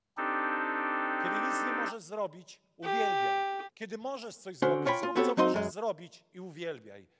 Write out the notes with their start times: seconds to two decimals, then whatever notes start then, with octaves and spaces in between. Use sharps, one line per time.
0.17 C4 D4 D#4 G4 A4
2.83 G4
4.62 D3 C#4 F#4 C5
4.85 C#4 F4 C#5 G5 B5
5.03 F4
5.16 B3 C4 F#4 G4 A4 C#5
5.37 F#3 C4 D#4 D#5 C6
5.54 F#2 G#3